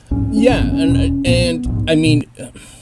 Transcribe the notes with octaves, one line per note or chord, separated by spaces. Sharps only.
A#1 G#2 C#4
C#4
C#4
G#1 F#2 C#3 C#4
B3
C#4
E1 E2 B2
B1 A#2 B3
A#1 G#2
B2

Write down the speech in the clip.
Yeah, and and I mean,